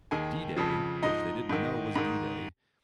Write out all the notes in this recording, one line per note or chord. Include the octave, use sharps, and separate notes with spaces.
D#2 D#3 G#4 G#5
F2 C#3 F3
G#2 F3 D#4 D#5
G#2 D#3
G#2 D#3